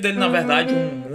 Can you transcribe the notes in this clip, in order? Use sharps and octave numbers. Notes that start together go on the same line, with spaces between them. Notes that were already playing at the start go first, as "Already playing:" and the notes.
B3
B3
C4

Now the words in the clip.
dele, na verdade, um,